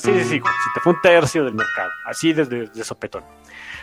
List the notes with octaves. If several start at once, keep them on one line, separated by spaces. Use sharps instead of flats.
A#2 F#4
B5 C#6 D#6 E6 G#6 A6
D#6 F6 F#6 A#6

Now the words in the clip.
sí, sí, sí, hijo, se te fue un tercio del mercado, así desde de sopetón.